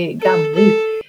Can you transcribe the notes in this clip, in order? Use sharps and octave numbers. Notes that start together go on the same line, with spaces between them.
A4
A4